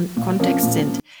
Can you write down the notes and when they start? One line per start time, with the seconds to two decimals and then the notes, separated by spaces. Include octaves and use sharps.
0.17 A#2
0.39 F3 A#3 C#4
0.63 A#2